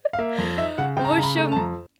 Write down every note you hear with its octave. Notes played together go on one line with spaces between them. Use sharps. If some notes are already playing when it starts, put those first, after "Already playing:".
F5
A#3 E5
F2
D#4 E5
C#3 F#5
C#3 G5
A#5
A5
C#3 A#5
B5
A3 A#5
A5
F2 A#5